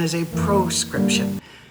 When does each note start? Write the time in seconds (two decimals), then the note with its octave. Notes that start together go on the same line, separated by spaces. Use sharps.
0.31 F2 E3 A#3
0.93 G2 D3 G3 A#3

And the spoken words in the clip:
as a proscription.